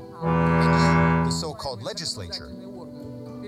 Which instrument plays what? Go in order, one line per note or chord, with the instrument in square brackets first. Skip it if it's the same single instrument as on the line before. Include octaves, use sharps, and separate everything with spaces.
[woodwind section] E2 A#2 E3